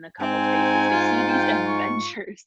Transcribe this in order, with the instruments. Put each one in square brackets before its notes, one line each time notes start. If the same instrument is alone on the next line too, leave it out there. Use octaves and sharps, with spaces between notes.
[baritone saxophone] G#2 [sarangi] C4 [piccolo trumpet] G#5
[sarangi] F4
[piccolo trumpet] G5
C#6